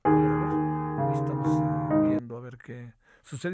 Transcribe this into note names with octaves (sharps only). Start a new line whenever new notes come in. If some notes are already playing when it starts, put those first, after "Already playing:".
D#2 G#4
D#2
C#3
D#2
G#2 D#4